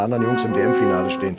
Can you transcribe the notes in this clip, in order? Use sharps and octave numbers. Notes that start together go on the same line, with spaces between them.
A#3 F#4
C4 F#4